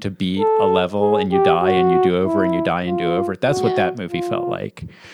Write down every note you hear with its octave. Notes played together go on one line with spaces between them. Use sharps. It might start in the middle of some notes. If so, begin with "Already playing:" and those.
A4
G#4
G4
F#4
E4
F4
F#4
F4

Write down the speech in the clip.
to beat a level and you die and you do over and you die and do over. That's what Yeah. that movie felt like.